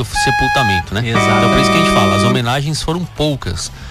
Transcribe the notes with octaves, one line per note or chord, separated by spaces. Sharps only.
G#5
G3 E4 F#4 D#5 D6